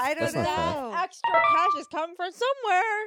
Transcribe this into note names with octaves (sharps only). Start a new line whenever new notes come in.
A#5
E5
D6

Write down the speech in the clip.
I don't that's not theft. know. Extra cash is coming from somewhere.